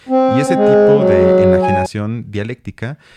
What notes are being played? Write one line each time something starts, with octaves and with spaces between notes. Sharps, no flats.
C4
G#3
F#3
G#5